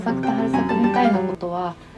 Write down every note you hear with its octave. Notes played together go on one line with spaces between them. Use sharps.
C3
C3 G5
C3
F#2 G#5
G3 A5
G3 A5
G5
G3
F5
F#3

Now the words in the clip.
工作と春作みたいなことは